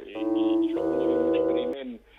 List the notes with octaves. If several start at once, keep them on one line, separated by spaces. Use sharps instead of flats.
A2 D#4 E4
D#2 B4